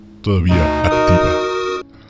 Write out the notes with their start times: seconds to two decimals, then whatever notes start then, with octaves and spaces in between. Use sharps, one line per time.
0.51 D2 B2 D#4
0.91 F#4 A#4 D#6